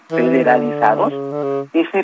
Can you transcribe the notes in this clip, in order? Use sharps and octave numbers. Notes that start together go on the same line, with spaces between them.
E3
D3
C#3
D3
C#3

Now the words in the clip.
federalizados, ese